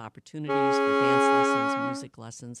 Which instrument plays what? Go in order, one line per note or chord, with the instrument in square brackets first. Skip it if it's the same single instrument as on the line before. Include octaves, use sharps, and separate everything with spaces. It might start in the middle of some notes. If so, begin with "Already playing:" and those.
[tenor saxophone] C#4 [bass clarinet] G#4